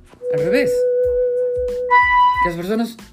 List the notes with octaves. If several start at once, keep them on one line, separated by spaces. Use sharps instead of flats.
B4
B5